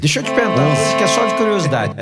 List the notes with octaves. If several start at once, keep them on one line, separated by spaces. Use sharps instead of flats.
A3 C4